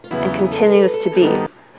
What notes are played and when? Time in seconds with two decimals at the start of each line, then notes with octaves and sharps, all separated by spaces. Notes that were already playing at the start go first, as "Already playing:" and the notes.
0.04 F4
0.11 E2 C#3 F#3 B3 E4 F#4
0.25 G4
0.39 G#4
0.52 A4
0.66 B4
0.94 A4
1.21 G#2 D#3 G3 B3 D#4